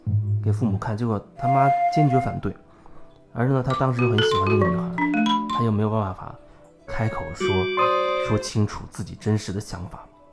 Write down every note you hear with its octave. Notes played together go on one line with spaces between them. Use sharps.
G#2
F5
D6
F#4
A4
C6
F#4
F3
D4
A3
B5
C6
C#5
G3 F#4 D6
C5 D5 C6 D#6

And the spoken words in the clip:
给父母看，结果他妈坚决反对。而呢，他当时又很喜欢那个女孩，他又没有办法开口说说清楚自己真实的想法，